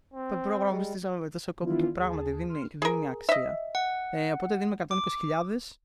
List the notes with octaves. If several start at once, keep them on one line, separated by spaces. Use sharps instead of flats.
C4
G3 G#3
D#3 E3 B3 D4 E4 F4
D#2 G#4 A5
C6 F6
G#4 A#4
D#5 E5
F#5
D6